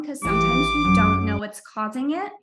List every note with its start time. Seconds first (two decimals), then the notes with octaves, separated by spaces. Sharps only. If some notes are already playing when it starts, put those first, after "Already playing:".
0.25 A1 E3 G4 D6
0.85 F#2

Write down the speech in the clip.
because mm-hmm. sometimes mm-hmm. you don't know what's causing it.